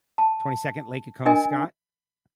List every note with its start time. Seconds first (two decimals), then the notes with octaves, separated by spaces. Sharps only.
0.18 A5
1.26 D4 A#4 D#5 G#5